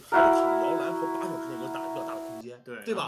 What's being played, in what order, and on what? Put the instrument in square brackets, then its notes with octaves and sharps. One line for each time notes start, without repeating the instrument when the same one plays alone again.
[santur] E4 F#4 A#4